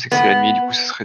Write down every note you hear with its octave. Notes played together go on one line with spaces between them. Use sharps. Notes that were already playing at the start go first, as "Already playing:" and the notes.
B3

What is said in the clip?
c'est que c'est la nuit, du coup, ça serait